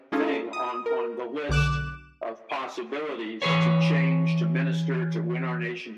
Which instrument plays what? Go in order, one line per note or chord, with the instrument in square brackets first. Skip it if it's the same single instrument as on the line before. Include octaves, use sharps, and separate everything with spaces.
[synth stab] G#3 C#4 D#4 F4 A4
D#6
A#4
B1 D3 D6 F#6 E7
[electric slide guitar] E3 G#4 B4 C#5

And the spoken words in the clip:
thing on, on the list of possibilities to change, to minister, to win our nation